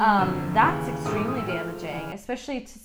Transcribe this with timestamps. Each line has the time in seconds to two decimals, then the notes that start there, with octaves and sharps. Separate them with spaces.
0.19 G1 F2 D3 E6
0.62 D#2 C#3 E3
1.05 A#1 G#2 E3 A3 D#6
1.17 D6
1.28 D#6
1.38 E6
1.49 G#2 F3 A3 F6
1.93 C#3 E3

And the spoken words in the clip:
um, that's extremely damaging especially